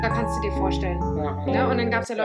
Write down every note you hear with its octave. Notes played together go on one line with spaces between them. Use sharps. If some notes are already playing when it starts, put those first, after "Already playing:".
Already playing: C#2 C#3 E3 G#5 A5
C#2 C#5
C#3 E3
F#2 A4
C#3 F#3 C4